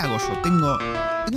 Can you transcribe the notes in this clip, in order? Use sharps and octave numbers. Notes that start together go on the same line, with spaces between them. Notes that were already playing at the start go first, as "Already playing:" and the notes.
G4
F#4
E6
D6
A#2
E4